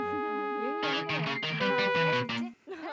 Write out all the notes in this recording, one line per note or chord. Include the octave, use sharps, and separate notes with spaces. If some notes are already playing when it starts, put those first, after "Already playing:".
Already playing: G#4
D#3
E3
D#3
C#3
D#3
G3 B4
G3
E3
B2
A#2